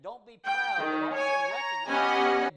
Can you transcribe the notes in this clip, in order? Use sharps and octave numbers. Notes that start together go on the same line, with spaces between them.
G5
D#3
C#5 G#5
A#5
B3 C#4 G4 D#5 F#5 G#5